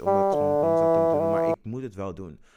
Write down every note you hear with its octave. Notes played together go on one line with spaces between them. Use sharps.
G3
D3
E3
D3
E3